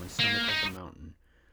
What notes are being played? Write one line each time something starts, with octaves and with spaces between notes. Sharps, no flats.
A#3
D#4